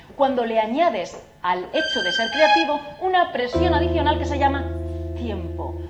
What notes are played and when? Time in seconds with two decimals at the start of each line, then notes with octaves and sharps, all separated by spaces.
1.73 G6
2.30 G#5
3.53 E2 E4 F4 C5 E5